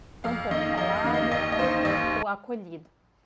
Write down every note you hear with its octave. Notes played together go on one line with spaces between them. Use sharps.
F2 F5
D#3 A#3 D#5
F2 D#5
F5
D#3 A#3
D#5
D#2 D#5
D#5
D#3 A#3 C5
D#2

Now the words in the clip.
tão pouco falado, tão pouco acolhido.